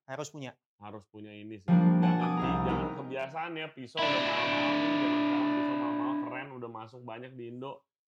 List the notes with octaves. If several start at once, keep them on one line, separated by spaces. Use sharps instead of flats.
F3 G3 A#3 D4
F#5 G#5 A5
G#5 D6 D#6
C2 G#4 A#5
B3 D#4 A#4
D4 E4